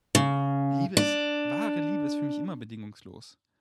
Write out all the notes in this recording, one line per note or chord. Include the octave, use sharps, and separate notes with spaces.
C#3
D4